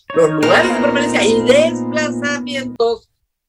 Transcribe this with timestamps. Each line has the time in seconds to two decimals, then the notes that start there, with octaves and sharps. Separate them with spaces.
0.10 D#4 C#5
0.43 A#2 B3 D#4 A#4 C5